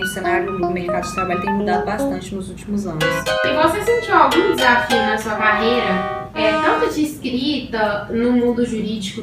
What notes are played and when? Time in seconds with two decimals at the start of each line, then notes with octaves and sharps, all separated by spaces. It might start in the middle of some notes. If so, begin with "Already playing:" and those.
0.02 F#6
0.24 F4
0.48 D#6
0.63 F4
0.88 D#5
1.03 D#6
1.18 E6
1.33 D#6
1.47 A5
1.60 G#3
1.73 G#4
1.99 C#4
3.01 C#4 E4 B4 C5
3.26 C5 D#5 F#5 G5
3.87 E5
4.31 A4 A#4 E5 D#6
4.58 D#5 F#5 A#5
4.90 G#4 C5 G5
5.33 F#4 G4 D#5
6.36 D#4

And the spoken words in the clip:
O cenário do mercado de trabalho tem mudado bastante nos últimos anos. E você sentiu algum desafio na sua carreira, é, tanto de escrita, no mundo jurídico